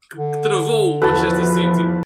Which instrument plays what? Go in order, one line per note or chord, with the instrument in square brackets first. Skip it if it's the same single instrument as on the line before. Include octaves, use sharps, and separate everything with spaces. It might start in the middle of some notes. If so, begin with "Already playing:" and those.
[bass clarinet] D3
[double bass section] E2 E3 F3 [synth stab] F#4 A4 [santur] B4 A5